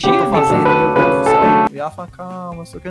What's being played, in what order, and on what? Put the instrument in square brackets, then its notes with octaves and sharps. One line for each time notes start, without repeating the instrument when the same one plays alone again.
[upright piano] C#3 G4
A4
F#3 A3 D4
B4
C#3 B4
A4
F#3 A3 D4